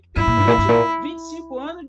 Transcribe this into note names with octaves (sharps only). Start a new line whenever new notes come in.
G2 E4
A#2
G2
A#2
G2
A#2